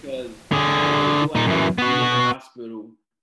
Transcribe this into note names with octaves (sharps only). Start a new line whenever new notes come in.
D3 G#4
A#2 D#4
F#2 E3
B3 F#4